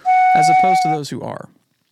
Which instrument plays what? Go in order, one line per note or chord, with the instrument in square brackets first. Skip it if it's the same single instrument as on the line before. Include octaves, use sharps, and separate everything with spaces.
[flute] F#5